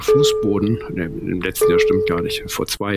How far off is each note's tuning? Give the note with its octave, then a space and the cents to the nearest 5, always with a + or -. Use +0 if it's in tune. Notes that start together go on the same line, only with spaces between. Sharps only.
A4 -40
A4 -35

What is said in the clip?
Fußboden, ne, im letzten Jahr stimmt gar nicht, vor zwei